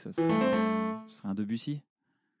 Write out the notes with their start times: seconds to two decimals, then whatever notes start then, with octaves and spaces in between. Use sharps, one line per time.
0.18 E3
0.29 A3
0.41 C4
0.52 A3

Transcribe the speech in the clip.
Ce serait un, ce serait un Debussy.